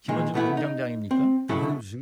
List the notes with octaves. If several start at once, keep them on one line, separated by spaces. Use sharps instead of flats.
A#2 D#3 F3 G#3
B2 E3 A3 B3 E4 F#5
D#4
C4
B1 C#3 F#3 A3 E4 A5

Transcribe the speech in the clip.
김원준 공장장입니까? 대표님 주신